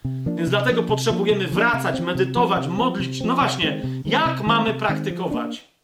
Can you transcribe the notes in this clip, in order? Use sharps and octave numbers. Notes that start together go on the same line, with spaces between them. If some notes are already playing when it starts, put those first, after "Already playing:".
C3
F3 A#3 D4
C3
F3 A#3 D4
C3
F3 A#3 D4
C3
F3 A#3 D4
C3
F3 C4
C3
F3 C4
C3
F3 C4
C3
F3 C4
C3
D#3 G#3 C4
C3
D#3 G#3 C4
C3
D#3 G#3 C4
C3
D#3 G#3 C4
F3
A#3 D4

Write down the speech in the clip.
Więc dlatego potrzebujemy wracać, medytować, modlić. No właśnie, jak mamy praktykować